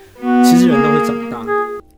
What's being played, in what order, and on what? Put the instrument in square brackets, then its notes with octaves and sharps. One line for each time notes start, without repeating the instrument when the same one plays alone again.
[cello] B3 [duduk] F#4
[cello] A#3 [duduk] G#4
[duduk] G#4